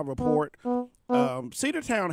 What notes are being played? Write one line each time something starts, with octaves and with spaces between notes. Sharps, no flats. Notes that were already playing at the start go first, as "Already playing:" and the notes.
B3
B3
B3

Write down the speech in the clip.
report. Um, Cedartown